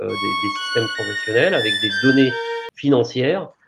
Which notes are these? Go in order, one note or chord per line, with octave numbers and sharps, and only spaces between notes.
C#6
F#6
A#6
A6
G6
A#4